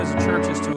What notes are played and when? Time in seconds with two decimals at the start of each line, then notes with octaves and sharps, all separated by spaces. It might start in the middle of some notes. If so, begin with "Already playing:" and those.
Already playing: F#2 A3 D4 A4 C#5
0.17 F#2